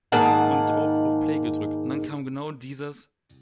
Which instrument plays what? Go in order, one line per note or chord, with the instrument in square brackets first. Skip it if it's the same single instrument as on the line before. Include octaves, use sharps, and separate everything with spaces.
[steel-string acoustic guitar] G#2 D#3 G#3 A#3 F#5 A5